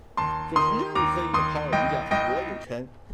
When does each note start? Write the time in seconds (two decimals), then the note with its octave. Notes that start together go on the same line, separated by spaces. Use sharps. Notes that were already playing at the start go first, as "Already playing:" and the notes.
0.17 D#2 A5 C6
0.56 D#3 C6 D#6
0.95 D#2 A#5 D6
1.33 D#2 C6 D#6
1.73 C2 D#5 G5
2.11 C2 D#5 G5